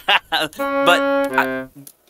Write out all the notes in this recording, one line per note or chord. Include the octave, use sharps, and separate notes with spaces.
C#4
C3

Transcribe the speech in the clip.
but I,